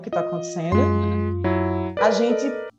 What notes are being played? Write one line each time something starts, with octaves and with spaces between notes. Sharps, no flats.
F4 D#5
F#2 G#3 F4 C6
F#3 E4
A#4 B4 D5
A4 D#5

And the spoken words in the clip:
que está acontecendo. Uhum a gente